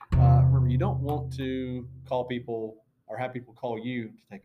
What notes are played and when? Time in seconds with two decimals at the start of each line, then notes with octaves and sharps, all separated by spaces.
0.12 E2 C3